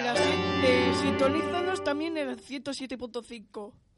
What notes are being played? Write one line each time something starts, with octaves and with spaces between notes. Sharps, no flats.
F#2 A2 F3 C#4 D4 F#4 G4 D5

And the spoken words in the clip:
ahora. siete- eh, también en el 107.5.